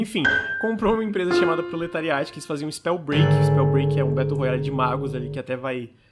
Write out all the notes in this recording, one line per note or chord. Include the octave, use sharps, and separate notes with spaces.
G6
F4
G#1 D3 A3 G#4 F#6 A6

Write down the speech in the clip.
Enfim, comprou uma empresa chamada Proletariat, que eles faziam Spellbreak. Spellbreak é um Battle Royale de magos ali que até vai